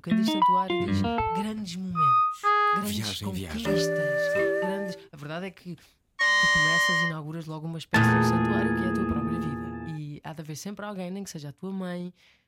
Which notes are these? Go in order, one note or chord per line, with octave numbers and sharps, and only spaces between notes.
A3
D#4
B5
F4
G2
A#3
A4
D#6
G#4
E3 D4 G4 D5
E4 G4
A5
D5 C6 A#6
E2 A#2 A3 G#4 A5